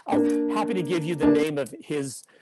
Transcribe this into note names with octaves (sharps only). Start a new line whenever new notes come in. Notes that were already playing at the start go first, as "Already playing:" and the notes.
A#3 D4
A#3 D4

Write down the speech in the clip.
I'll happy to give you the name of his